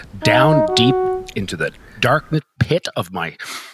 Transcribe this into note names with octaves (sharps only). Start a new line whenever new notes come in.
D#4
F#4